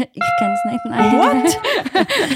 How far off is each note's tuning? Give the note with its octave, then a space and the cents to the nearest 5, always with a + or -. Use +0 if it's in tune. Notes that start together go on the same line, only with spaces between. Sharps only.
F5 +0 E6 +25
A4 -25 F#5 +0 A5 +20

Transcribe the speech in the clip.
Ich kenne es nicht, nein. What?